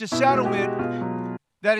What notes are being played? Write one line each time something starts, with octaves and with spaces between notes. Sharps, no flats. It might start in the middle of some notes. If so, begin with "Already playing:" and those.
B2 E4
F#4
G#3
G4
G#3
F#4
B2 F4
F#3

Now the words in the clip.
a settlement that